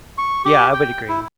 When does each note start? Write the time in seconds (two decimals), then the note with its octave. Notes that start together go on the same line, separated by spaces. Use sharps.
0.18 C#6
0.45 G4
0.74 G5
1.09 E4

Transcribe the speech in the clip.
Yeah, I would agree.